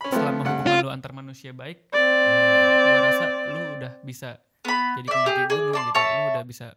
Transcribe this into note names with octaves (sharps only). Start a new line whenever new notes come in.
C#4 B5
F3 A3 B3 C4
G2 F#5
F4
C4 D5
B3 B5
D5 E5
G4 G#4
G#4 D5
D5 A5 C6
C#5 E5 A5